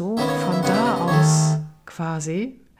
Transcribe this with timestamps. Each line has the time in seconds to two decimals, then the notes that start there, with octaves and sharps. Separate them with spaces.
0.17 D#2 C#3 G#3 B3 E5
0.29 C#5
0.40 D#5
0.52 E5
0.63 D#2 C#3 G#3 B3 F#5
0.74 E5
0.85 D#5
0.96 D#5
1.08 D#2 D#3 A3 C#5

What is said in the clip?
du von da aus quasi,